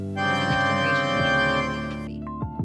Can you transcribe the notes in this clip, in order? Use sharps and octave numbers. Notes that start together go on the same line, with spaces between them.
C#3 C4 D5 G5 C6 G6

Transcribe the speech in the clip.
because the next generation can't be what they don't see.